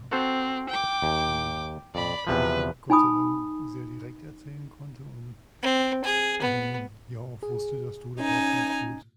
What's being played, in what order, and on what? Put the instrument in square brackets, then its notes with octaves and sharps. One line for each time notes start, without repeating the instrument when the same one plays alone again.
[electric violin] C4 [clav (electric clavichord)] F#4 A4 C5
[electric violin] G5 D6
[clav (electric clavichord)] D#2
[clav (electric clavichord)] F2 [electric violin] D5 B5
[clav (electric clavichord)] E2 C3 F3 [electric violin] B4
[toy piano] D#4 G#5 B5 D#6
[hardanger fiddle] C4
G#4
B3
[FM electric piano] G#4
[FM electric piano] C#4 [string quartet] D#4 G#5